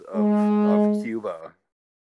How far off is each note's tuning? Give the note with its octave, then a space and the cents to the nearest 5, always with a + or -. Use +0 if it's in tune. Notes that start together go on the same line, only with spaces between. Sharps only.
G#3 +10